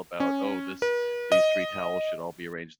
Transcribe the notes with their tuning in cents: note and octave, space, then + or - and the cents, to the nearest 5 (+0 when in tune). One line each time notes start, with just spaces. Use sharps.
C#4 -5
B4 -45
D#5 +5